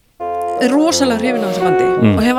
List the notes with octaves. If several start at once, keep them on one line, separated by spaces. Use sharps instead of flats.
F2 F4
D#3 F#3 A#3
F2
D#3 F#3 A#3
F2 F#4
D#3 G#3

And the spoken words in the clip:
rosalega hrifin á þessu bandi Mm. og hef